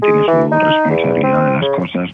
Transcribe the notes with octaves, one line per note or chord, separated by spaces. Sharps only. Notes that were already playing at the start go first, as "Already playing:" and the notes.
G#3
E3
D#4
E2
C4
C#3